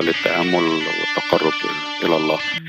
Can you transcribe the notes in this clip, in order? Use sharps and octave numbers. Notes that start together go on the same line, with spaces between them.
C#4
D4
E4
F#4
E4
E4
D4
D4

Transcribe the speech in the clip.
للتأمل والتقرب إلى الله.